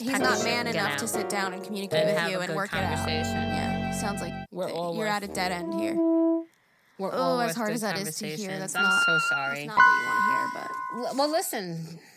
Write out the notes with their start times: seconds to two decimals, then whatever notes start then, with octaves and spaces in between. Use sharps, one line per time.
0.20 G#2 F#3 F4 G5
0.40 C5 E5 F5
0.83 G#4 C5 D5
1.13 F#3 F4 G4 A#4
1.45 A#4
1.92 D#3 G#3
2.75 F#1 E5 G5
5.24 D#2
5.59 E4
5.93 E4
8.77 F6
9.77 B5 C6 F#6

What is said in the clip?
he's not man enough to sit down and communicate And with you and work it out. Yeah, sounds like We're th- you're worth- at a dead end here. We're Oh, as hard as that is to hear, that's I'm not. so sorry. That's not what you want to hear, but L- well, listen.